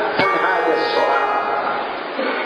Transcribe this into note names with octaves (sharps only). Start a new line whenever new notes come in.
G#4 A#4 D6 C#7